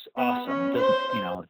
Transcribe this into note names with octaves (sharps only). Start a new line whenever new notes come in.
B3
C#4
C5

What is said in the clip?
awesome. It doesn't you know?